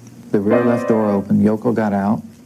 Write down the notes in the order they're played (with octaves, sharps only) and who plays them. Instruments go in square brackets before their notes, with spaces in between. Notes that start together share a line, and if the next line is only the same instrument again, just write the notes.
[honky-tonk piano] B3 C4 C5 D5 D#5